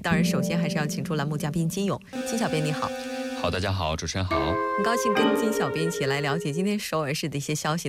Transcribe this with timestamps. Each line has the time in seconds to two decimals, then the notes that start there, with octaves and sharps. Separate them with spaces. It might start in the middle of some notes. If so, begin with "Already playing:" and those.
0.11 F3 G3 A3 A#3
2.13 B3 C4
4.31 E4 G#4 C5 E5 D6
5.15 A#3 C#4 D4 G4 A4 A#4 D#6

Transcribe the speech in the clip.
当然，首先还是要请出栏目嘉宾金勇，金小编你好。好，大家好，主持人好，很高兴跟金小编一起来了解今天首尔市的一些消息。